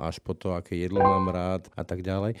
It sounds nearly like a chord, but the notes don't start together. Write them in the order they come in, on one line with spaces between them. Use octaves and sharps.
B4 G5 C6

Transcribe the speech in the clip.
až po to, aké jedlo mám rád a tak ďalej.